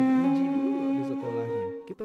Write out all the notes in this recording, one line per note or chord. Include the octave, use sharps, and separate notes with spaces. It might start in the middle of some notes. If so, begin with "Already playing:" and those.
Already playing: C4
C#4
A#4